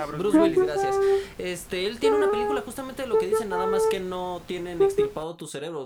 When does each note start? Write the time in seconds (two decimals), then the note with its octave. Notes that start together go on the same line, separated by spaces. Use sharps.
0.33 D#4
0.39 E4
0.56 F#4
0.75 G4
2.04 A4
2.12 G#4
2.21 G4
2.30 G#4
3.13 A4
3.32 A4
3.50 A4
4.80 G4
4.98 G#4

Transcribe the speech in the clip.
Ah, Bruce, Willis. gracias. Este, él tiene una película justamente de lo que dice, nada más que no tienen extirpado tu cerebro.